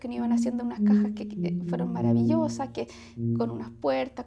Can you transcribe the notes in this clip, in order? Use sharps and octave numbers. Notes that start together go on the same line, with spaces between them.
A#3
G#3
F3
F3
A#2
A#2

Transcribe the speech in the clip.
que nos iban haciendo unas cajas que fueron maravillosas, que con unas puertas,